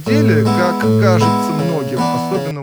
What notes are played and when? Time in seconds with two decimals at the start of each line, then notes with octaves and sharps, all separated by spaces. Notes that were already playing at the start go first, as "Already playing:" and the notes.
0.07 A2
0.45 G#3 B3 E4
0.83 A2
1.21 G#3 B3 E4
1.59 C#3
1.97 E3 B3 D4
2.35 C#3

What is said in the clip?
деле, как кажется многим, особенно